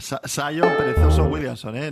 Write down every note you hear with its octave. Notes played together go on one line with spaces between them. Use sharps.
A4
D#2